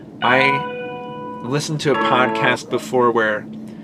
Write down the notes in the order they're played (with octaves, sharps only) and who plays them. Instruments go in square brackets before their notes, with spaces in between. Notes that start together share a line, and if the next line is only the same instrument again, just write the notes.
[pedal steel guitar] B4 F#5
[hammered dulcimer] A3 E4 [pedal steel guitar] C#5